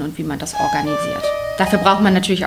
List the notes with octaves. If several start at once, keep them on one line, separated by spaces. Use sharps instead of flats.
G#5
D5
D5 D#5
G#5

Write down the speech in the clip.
und wie man das organisiert. Dafür braucht man natürlich